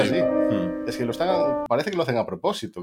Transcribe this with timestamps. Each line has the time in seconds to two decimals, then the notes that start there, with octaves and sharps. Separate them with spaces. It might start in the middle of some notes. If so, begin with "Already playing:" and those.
Already playing: C4 C5
0.12 D#5
0.21 D5
0.28 D#4 D#5
1.29 D4 D5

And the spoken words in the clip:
así. Hmm. Es que lo están, parece que lo hacen a propósito.